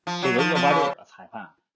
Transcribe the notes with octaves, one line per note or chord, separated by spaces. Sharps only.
F3
F#3
F3
F3
C#3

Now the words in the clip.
这个厄瓜多尔的裁判，